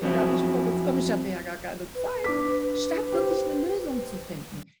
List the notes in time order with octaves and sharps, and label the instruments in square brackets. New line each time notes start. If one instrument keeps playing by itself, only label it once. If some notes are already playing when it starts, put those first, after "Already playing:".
[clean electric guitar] F2 F#3 C4 C#4 E4
[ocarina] B4
[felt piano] D4 D6 B6
G4 C5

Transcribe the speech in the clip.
ja gar nicht vorwärts kommen, ich hatte ja gar keine Zeit, statt wirklich eine Lösung zu finden.